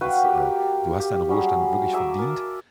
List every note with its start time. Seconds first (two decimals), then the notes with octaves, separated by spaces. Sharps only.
0.01 F#4 B4 F5 G5
0.24 A#3 G4 G5
0.99 G4
1.29 F#3 G3 C#4 G#4
1.93 G#4 E5 A#5 D6
2.19 A#4 A5